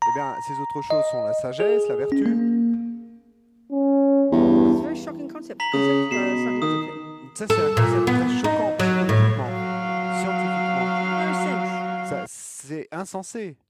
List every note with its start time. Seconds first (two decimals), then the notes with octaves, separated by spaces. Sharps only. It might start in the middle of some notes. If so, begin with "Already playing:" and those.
0.02 A#5
0.90 D#5
1.60 G#4
2.12 C#4
2.26 A#3
3.72 C#4
4.32 E2 G2
5.60 A#5 B6 F#7
5.73 C#3 D#6
6.11 B2 B6 C7 E7
6.62 D#3 D#6
7.50 A4
7.77 A#2
8.07 B3
8.44 D#4
8.79 F#3
9.09 A2
9.48 F#3 F5